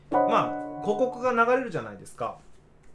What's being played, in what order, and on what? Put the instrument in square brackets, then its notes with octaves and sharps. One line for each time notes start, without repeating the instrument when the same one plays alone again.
[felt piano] D4 C5 C#5 D#5 F#5 B5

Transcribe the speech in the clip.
まあ、広告が流れるじゃないですか。